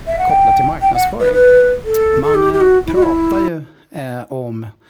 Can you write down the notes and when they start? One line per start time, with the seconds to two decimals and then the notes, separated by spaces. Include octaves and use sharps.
0.07 E5
0.19 F#5
0.30 G5
0.82 G5
0.94 F#5
1.20 B4
1.33 B4
1.84 A4
2.23 A4
2.35 G4
2.53 G4
2.61 F#4
2.86 E4
2.94 F#4
3.03 E4